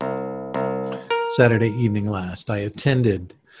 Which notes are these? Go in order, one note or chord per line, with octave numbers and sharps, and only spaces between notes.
C2
C2
A#4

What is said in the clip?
Saturday evening last, I attended